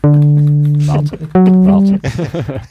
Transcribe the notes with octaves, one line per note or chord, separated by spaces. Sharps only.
D3
F#3
G3